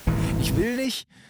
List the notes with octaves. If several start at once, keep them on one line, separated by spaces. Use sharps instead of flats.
D#1 G#1 A2 E3